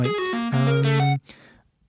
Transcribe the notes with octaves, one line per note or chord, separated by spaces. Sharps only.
G#4
F#4
A#3
A#3
A#4
A3
F#5